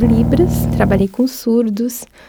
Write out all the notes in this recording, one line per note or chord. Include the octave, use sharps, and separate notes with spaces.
A#1 D#2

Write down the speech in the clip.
Libras, trabalhei com surdos.